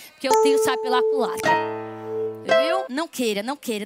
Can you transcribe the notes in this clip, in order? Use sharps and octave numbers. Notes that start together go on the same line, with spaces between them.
A4
A2 D#5 A#5
C5 E5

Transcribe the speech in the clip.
Porque o tiro sai pela culatra. Viu? Não queira, não queira.